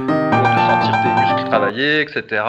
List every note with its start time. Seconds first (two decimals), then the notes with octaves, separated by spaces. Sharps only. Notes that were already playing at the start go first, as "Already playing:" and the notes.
Already playing: C3
0.08 D#3 D#5
0.32 A#2 G5
0.45 G5
0.57 F3 A5
0.69 G5
0.81 A2 A5
0.93 G5
1.05 F3 A5
1.17 G5
1.29 C3 D5
1.53 F3 C5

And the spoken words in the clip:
tu vois, de sentir tes muscles travailler, etc.,